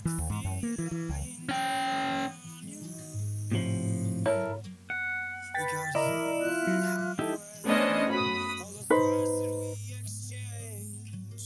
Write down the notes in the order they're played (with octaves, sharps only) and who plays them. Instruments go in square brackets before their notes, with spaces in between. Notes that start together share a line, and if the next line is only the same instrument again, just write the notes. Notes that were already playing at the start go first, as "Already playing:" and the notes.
[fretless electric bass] E3
D#2
G#2
F#2
A#3
E3
E3
C#2
[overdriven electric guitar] C#4 G5
[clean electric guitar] A2 C3 F3
[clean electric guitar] E4 A4 A#4 [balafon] C#5
[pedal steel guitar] F#5
[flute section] B4 [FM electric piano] G5 A6 B6
[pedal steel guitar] E4 [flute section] A#4 [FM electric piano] D5 D#5 A#5
[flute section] F4 E5 F#6
[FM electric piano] F#3
[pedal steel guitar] D#4 E4 G4 [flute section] A4 [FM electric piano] E6
[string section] A3 B3 C#4 D4 C5 D#5
F#4 B5 D#6
[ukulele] D#4 B4 C5